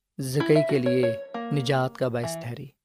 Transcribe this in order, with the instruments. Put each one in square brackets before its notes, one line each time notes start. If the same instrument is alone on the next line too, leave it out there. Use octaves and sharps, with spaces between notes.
[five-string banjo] E4
E5
F#4
C#5
C#5
A#3
E3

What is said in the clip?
زکئی کے لیے نجات کا باعث ٹھہری۔